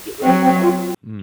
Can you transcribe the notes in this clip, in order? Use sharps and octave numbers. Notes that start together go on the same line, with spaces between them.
F#3 C4
C4
F4